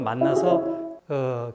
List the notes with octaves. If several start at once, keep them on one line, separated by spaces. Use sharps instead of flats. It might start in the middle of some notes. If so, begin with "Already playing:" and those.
E4
F#4
G#4
C#5
E4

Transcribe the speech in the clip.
만나서 어,